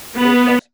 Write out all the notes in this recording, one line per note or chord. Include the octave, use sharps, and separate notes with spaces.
B3